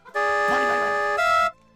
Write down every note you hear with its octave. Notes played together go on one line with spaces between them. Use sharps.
G#4 D5
E5 F5 E6